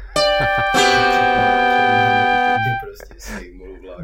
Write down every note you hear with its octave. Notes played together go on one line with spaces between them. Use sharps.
D5 G5
B3 C4 F#4 G4